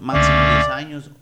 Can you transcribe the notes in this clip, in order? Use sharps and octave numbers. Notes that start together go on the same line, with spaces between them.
C#2 D3 A3 A#3 C#4 D5